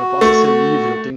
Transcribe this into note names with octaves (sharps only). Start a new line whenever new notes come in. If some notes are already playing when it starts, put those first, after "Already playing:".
Already playing: F#4
A3